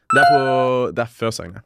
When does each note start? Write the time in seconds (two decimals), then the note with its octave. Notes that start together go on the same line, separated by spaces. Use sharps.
0.10 E6
0.16 F#6
0.23 F5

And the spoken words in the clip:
Det er på Det er før Søgne.